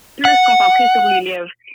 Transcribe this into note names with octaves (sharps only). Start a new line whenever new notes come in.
F#5